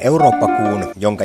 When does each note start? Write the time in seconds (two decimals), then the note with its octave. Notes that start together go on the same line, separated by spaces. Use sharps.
0.20 F#5
0.32 D4
0.48 F4
0.65 D5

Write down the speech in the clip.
Eurooppakuun, jonka